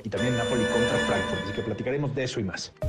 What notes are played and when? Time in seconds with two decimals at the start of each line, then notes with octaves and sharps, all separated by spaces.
0.15 D2 A3 A#3 B4 D5 A6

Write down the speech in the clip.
Y también Napoli contra Frankfurt. Así que platicaremos de eso y más.